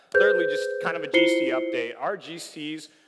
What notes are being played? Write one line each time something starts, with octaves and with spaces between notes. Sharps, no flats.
G#4 B4 C5 G6
E4 F4 C5 C7 C#7 G7